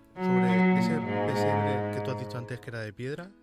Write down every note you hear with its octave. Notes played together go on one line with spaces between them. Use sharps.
F#3
F#3
A#2
G#2
G#2